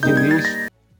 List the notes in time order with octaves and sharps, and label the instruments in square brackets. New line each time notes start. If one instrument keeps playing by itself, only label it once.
[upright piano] G3 A#3 D#4 [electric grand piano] G6
[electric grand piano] G#6
A6
A#6